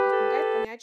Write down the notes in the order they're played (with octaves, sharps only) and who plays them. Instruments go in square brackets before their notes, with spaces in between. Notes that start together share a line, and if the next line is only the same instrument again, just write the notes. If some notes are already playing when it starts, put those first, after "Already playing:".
Already playing: [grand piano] G4 B4
[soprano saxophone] A4